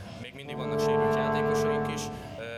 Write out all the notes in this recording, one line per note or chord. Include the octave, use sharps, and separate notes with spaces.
G#1 D3 A3